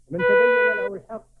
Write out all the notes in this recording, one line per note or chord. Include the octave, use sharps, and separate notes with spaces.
B4